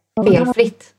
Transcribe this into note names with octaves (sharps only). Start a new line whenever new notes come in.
A3
G3
A#3
C#3
B3